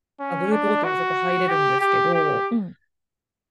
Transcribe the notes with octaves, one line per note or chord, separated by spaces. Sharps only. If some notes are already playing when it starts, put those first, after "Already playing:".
C#4
D4
F#4
G4
G4
G4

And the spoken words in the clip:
まあ、グループごとにそこ入れるんですけど、うん。